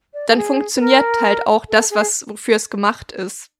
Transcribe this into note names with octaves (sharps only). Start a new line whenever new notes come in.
D5
A4
G#4
B4
A#4
A4
G#4